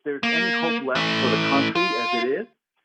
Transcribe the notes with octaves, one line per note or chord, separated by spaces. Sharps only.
A#3
E3 A3
F4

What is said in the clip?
there's any hope left for the country as it is,